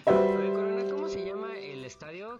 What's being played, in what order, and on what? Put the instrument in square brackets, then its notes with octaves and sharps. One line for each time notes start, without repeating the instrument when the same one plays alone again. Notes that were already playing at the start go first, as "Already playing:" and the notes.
[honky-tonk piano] G3 F#4 G4 B4 C5 E5